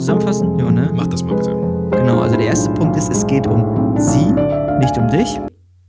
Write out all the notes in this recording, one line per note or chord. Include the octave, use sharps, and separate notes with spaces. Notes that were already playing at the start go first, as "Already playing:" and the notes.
Already playing: C3 F3
G#3 A4
F2
F3
C3
G#3 B4
F2
G#3 C5
F4
A2
E4
B1 D4
B1
G#3
A2
B1 C4
D4
B1
D3 D5
E5
D2 F5
G#5
G#3 F5
G#5